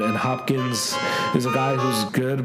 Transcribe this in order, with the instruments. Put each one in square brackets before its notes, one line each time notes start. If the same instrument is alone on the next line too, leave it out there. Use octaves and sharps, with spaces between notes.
[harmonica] F4 D#6
C5 D5
C#4 C5 C6
A#4 D#6
D4 G#4 C#5